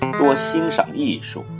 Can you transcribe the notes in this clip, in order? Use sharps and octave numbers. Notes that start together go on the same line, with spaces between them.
C3
G#3
A3